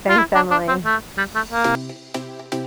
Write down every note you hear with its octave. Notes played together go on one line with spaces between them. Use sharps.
F4
E4
D4
D4
C4
A3
G3
A3
A#3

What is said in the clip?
Thanks, Emily.